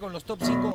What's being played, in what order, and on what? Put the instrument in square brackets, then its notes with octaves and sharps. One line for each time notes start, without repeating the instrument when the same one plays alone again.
[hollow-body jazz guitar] E2 B2 F#3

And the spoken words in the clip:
con los top 5,